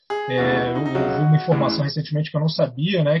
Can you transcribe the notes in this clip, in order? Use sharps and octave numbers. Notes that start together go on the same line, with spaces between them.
G#4
E1 D#2 C#3 E3 A3 F#4
E4
D#4
D#4
C#2 C#3 F#3 F#4
A1 A2 E3 G#3